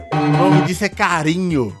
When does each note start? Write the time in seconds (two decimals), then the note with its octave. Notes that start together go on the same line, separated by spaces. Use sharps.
0.12 D3
0.34 D3
0.52 D3